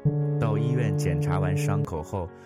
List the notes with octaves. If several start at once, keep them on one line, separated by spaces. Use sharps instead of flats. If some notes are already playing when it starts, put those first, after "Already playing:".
D3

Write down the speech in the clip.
到医院检查完伤口后，